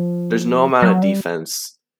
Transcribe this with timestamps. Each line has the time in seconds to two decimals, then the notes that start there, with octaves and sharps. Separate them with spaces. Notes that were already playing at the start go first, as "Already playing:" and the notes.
Already playing: F3
0.82 F#3
1.02 G3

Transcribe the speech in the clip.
there's no amount of defense